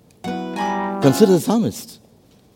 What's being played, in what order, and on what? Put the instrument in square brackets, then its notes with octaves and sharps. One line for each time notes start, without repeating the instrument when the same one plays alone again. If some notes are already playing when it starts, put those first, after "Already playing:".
[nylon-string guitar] F#3 B3 E4 [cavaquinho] B4 F#5
[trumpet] G3 [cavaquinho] G#5 B5 D6 [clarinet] A#5
[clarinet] C#4 [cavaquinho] F4 E5 F#5